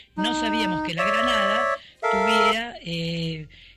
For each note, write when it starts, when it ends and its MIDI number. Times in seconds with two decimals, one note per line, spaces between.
0.18 0.87 63
0.98 1.74 73
0.98 1.74 74
0.98 1.74 76
2.03 2.51 69
2.03 2.51 70
2.03 2.51 76
2.03 2.51 77